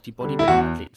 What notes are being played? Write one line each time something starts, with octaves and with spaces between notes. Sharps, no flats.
D3 G3
E4
E2 F#4